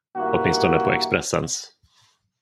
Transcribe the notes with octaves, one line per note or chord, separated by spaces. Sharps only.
G2 D#3 A#3 E4 F#4